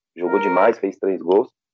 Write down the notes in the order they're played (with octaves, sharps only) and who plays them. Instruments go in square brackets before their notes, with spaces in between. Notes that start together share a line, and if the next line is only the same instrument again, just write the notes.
[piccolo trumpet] A#4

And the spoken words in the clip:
Jogou demais, fez três gols.